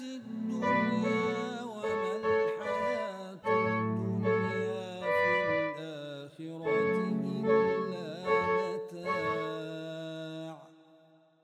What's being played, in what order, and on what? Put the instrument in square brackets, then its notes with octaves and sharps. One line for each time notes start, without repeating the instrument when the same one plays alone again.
[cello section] B2 F#3 A3
B4 D5
A4 C#5
A4 C#5
A4 C#5
B4 D5
A2 F#3 A3 A4 C#5
A4 C#5
B4 D5
C#3 F#3 A3 A4 C#5
A4 C#5
A4 C#5
A4 C#5